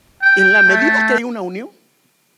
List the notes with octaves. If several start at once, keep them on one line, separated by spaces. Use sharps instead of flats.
G5
A3